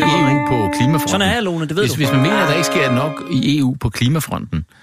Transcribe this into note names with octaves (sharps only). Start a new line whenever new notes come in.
D4
C#3 C#4 D#5 C6 D#6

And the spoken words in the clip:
EU på klimafronten... Sådan er jeg, Lone, det ved hvis, du. Hvis man mener, der ikke sker nok i EU på klimafronten,